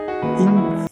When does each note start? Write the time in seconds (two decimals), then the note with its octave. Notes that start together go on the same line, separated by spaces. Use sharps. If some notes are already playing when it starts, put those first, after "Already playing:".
Already playing: D#4 G#4
0.08 F#4
0.22 D#3 A#3 C#4 B4
0.34 G#4
0.46 F#4
0.56 E4
0.68 E3 G#3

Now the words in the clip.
音，